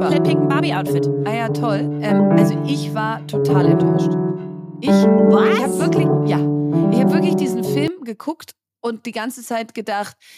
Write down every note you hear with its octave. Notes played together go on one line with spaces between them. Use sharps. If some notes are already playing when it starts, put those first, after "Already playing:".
Already playing: F#3
E3
D3
C#3
D3
G3
G3
E3
D3
C#3
D3
E3
F#3
E3
F#3
G3
A3
G3
A3
G3
F#3
E3
D3
D3
E3
G3
G3
F#3
C#3